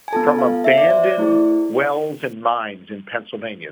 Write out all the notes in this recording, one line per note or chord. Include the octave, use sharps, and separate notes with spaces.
G#5
B3 F4 A4 A5
F5
E5
D5
C5
D5
A3 E4 G#4